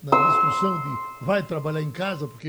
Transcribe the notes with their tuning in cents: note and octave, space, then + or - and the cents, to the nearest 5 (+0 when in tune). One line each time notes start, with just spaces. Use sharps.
C6 +0 E6 -20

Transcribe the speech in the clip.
na, discussão de vai trabalhar em casa, porque